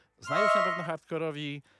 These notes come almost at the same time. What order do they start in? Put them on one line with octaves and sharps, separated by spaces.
F6 C6 E5 D#5 C#6